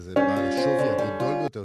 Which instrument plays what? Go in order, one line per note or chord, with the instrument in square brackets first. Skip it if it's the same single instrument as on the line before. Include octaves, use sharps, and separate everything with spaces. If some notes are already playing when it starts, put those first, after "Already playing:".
[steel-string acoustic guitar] G3 [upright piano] C#4
[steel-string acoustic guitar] F4
C4
D3
G3
F4